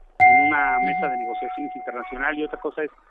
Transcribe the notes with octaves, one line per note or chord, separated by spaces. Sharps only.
F#5 C7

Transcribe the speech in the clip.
en una mesa de negociaciones internacional y otra cosa es